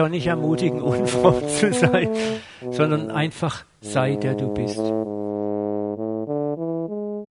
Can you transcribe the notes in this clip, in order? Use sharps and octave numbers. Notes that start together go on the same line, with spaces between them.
B2
B2
B2
D3
B3
A3
B2
A2
G#2
A2
G#2
A2
D3
E3
G#3